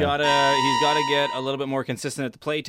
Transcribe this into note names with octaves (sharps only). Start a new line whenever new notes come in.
A#5 B5